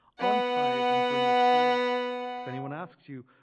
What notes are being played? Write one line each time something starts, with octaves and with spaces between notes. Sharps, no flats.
B3 F#5